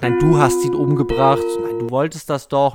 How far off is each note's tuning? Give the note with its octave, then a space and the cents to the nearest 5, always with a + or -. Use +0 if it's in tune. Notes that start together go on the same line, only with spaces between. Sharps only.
C4 -20 F4 +25
F4 +0 A#4 -25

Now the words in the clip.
Nein, du hast ihn umgebracht. Nein, du wolltest das doch.